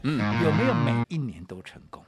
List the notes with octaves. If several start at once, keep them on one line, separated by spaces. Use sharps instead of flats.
G#2
A#2
G#2
A#2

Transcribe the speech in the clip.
嗯，有没有每一年都成功？